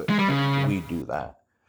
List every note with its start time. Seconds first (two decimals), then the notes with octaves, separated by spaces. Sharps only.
0.09 G#3
0.19 G3
0.29 C#3